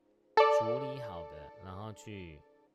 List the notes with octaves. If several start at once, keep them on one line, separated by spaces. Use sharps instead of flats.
A4 D5